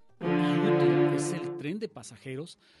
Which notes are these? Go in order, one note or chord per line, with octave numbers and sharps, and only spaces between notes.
D3 F3